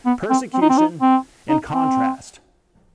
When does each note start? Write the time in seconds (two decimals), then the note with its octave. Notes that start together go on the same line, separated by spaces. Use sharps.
0.05 B3
0.30 C4
0.54 C4
0.62 D#4
0.69 C4
0.78 D#4
1.01 C4
1.49 D#4
1.74 C4